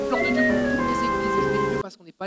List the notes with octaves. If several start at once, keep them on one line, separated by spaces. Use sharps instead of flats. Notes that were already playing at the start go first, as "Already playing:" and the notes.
Already playing: G#3 C#4
E5
B2 F5
D#5
C#2 D5
C#5
E3 C5
G3
C#3